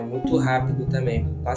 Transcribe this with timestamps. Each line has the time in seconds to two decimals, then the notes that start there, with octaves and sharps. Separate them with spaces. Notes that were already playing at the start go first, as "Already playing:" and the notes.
0.24 C#4
0.32 C3 C4
0.60 C3
0.69 D#3
0.87 C3 E3
1.07 D#3
1.16 E2
1.25 D#3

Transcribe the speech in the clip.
muito rápido também. Tá